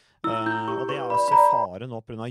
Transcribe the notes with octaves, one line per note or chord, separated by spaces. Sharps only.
E4 E6
E4 G6
G4 C#6
B4 C#6
D5 B5
B5
D5 A#5